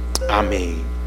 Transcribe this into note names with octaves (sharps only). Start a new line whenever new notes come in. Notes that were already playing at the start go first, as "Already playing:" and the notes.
C5
D5